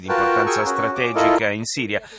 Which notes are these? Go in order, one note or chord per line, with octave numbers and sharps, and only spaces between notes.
F4 F#4 A#4 B4 G5 A5
G#4 A#4 G5 G#5 C#6 E6
C#4 F#4
D6
E4 F4 A4 A#4 D#5